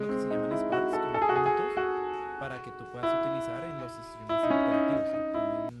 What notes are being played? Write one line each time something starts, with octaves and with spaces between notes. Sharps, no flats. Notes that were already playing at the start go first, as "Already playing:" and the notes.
Already playing: G#3
C4
D#4
E4
F#4
A4
A4
G#4
F#4
G#4
G#4
F#4
E4
E4
D#4
C#4
D#4
D#4
D#4
E4